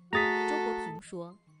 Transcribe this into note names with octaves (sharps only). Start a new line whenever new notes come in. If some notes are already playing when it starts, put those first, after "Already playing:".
A3 F#4 G#4 A4 A#5 D#6 A6 B6